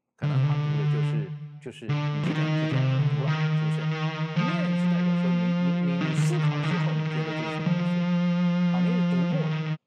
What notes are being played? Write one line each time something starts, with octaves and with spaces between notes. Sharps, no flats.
D3
C3
D3
D3
F3
D#3
C3
D3
D#3
F3
D#3
D3
D#3
D3
D#3
F3
D#3
D#3
F3
D#3